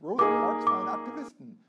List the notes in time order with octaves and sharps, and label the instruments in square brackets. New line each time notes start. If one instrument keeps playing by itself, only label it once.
[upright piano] A#3 D#4 G#4 [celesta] D6
[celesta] D6